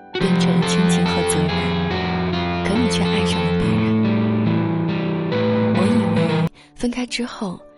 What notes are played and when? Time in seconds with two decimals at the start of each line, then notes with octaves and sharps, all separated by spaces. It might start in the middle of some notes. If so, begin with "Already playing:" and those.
0.15 F#4
0.21 F3 G4
0.62 F3 A4
1.05 F2 A4
1.49 F2 G#4
1.90 F2 F#4
2.33 F2 F4
2.75 F2 A4
3.05 A4
3.18 F2
3.32 A4
3.61 A2
4.05 G3
4.46 E3
4.89 G3
5.32 A2 B4
5.74 G3 B4
6.17 E3 B4
6.29 A#4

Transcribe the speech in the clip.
变成了亲情和责任，可你却爱上了别人。我以为分开之后